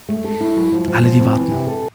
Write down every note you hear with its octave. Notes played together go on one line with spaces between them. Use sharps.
A3
A4
E4
F#3
F3
F3
F3
C4
E3
C3
A4